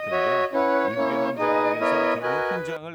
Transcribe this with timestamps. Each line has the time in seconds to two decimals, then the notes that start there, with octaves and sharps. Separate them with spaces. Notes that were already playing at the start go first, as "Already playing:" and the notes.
Already playing: D#5
0.11 F#4 C#5 E5
0.53 C#4 E4 B4 C#5 F#5
0.95 A#3 C#4 E4
1.37 D#4 G#4 B4 D#5
1.80 B3 E4 A#4 C#5 E5
2.22 F#4 A#4 B4 D#5 G#5